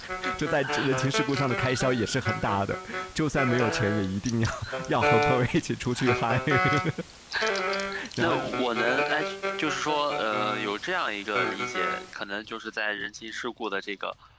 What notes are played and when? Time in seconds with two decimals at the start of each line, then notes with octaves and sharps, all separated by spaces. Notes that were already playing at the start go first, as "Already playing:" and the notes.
0.09 F#3
0.24 F#3
0.46 E3
0.68 D3
0.91 C3
1.14 A3
1.35 F#3
1.50 G3
1.58 F#3
1.80 G3
2.25 F#3
2.48 E3
2.70 F#3
2.93 F#3
3.37 F#3
3.48 E3
3.59 D3
3.70 E3
4.72 C3
5.02 D3
6.06 B2
6.29 C3
6.51 F#3
7.41 A3
7.49 G3
7.59 F#3
7.68 G3
8.30 C3
8.52 B2
8.75 B2
8.87 D3
8.98 D3
9.09 D3
9.20 G3
9.43 G3
9.66 F#3
9.88 E3
10.10 D3
10.32 B2
11.35 B2
11.45 A2
11.59 B2
11.75 F#3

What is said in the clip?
就在人情世故上的开销也是很大的，就算没有钱，也一定要要和朋友一起出去嗨。那我能哎，就是说呃，有这样一个理解，可能就是在人情世故的这个。